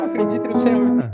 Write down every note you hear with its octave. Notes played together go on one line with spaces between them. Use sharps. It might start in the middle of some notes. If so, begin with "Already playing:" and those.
Already playing: E4
G#3
B3